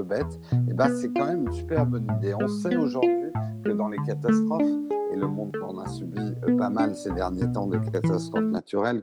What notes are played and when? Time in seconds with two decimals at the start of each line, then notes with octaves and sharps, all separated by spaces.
0.21 E2
0.52 B2
0.84 B3
1.16 F4
1.46 E2
1.77 B2
2.09 A2
2.40 G#3
2.71 B3
3.03 F4
3.35 A2
3.66 G#3
3.98 D3
4.28 A3
4.59 D4
4.91 G#4
5.22 D3
5.54 A3
5.85 C2
6.17 B2
6.48 B3
6.79 D4
7.10 C2
7.41 B2
7.74 A2
8.04 E3
8.36 A3